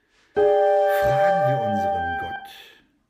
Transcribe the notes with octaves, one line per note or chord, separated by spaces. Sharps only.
G#4 D5 G5